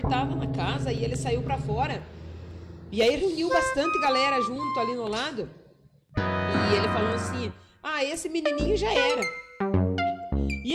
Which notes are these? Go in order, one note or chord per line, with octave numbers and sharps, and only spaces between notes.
D#1 D2 C3 C#4
C5
D#6
D6
C6
F#2 E3 B3 D#5
A#1 G#2
D5
A1
B4
E6
C7
G3
F#2
F5
C#2
D7